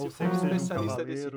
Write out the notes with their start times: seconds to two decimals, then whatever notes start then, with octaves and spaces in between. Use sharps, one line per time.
0.22 F3 F#3
0.77 G#2 D6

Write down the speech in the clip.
ou Se for um seja um especialista desse cavaleiro.